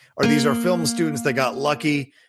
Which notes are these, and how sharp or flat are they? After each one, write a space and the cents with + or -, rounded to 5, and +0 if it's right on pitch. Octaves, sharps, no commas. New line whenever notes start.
A#3 +0